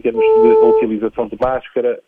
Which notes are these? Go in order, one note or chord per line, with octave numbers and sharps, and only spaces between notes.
A4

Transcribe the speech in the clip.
termos de utilização de máscara,